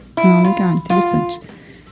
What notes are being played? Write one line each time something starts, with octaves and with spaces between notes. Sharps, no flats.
E4
F4
F4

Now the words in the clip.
Não, legal, interessante.